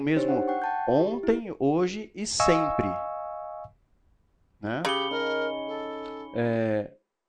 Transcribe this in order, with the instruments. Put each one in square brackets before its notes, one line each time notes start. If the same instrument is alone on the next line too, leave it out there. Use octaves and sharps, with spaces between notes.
[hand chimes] D4 D#4 G4 C5 C#5
F#5
F#5 G5 C#6
G5 A5 G6
G4
E4
[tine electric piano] D#5 F5 G#5 C#6 E6
[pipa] C#3 [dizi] G4 [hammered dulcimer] F5 A5 [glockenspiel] B5 C#7 G7
[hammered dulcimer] C#4 D#4 G#4 [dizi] A#4
[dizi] A4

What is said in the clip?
mesmo ontem, hoje e sempre. Né? É,